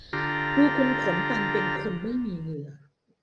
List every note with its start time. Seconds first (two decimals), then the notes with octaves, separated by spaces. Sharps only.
0.13 D3 F4 G4 A#5